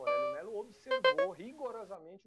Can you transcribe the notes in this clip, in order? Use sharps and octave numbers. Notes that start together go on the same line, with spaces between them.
D5
C5
C5
C#5